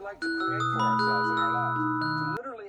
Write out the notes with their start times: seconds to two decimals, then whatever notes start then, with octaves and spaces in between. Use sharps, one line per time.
0.22 E4 F#6
0.40 E6
0.48 B2
0.60 D#6
0.73 A3
0.80 B5
0.99 G#4 F#6
1.24 E4
1.37 E6
1.50 B2
1.76 D#4
2.01 D#3 F#6